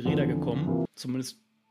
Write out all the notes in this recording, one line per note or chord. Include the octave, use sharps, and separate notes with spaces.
E2 D3 F3 C4
C3 E3 A#3 F4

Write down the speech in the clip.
Räder gekommen. Zumindest